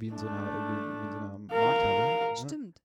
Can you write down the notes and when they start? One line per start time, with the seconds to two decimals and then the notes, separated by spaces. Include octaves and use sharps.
0.13 A3 D4
1.52 A#4 F5